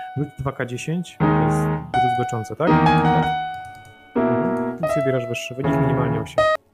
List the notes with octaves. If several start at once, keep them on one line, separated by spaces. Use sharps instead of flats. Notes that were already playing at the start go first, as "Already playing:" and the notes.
Already playing: F#5
D#2 D#3 G#3 D#4
F#5
E2 D#3 A#3 D#4
G#5
F#5
F#5
B2 A#3 E4
D#5
E5
D#2 C#3 E3
D#5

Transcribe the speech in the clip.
Rzuć 2K10, bo to jest druzgoczące, tak? Tak. Mhm. Więc wybierasz wyższy wynik, minimalnie 8.